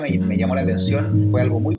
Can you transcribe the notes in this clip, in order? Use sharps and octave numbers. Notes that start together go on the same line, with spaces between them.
F#2
F#2
F#2
G#2
G#2
G#2